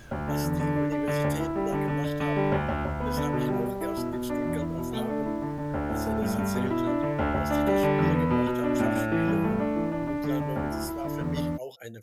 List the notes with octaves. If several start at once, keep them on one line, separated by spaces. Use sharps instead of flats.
D2
D3
E2
D3
D4
D4
D3
D2
E4
G3
D3
D3
D3
D3
G3
D2
D2
D2
B3
D3
B2
G3
G3
E4
B2
B2
D4
E2
E4
B2
A3
D4
E4
D3
D3
D2
A2
A3
G2
G2
B2
E4
D4
D3
D2
D2
D4
G3
D3
E2
B3
B2
B2
D4
A2
A2
E3
G2
A3
D4
E3
D4
D4
D3
D3
D2
E4
E4
D3
E2
D4